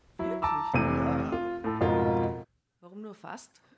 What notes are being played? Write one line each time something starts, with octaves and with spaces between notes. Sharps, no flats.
F#3 E4
A5 A#5 D6 E6
F1 C3 E3 D#7
F4
A2 A4
F2 G#2 B2 F4 A#4